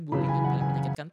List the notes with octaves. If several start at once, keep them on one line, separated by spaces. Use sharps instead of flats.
F#2 C#3 E3 B5
G#5
F#5
G#5